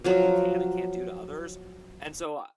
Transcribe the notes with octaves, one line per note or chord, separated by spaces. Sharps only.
F3 F#3 F#4